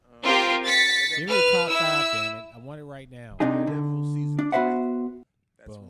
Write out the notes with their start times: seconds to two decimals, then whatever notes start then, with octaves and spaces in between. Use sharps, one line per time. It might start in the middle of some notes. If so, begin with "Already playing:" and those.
0.23 C4 F4 G4 A#4
0.65 A6 B6 C#7
1.27 B4 F6
1.68 E4 E6
3.40 C3 D4 D#4 G#4
3.67 D3
4.39 D4
4.52 B3 F#4 B4 C5 E5 F#5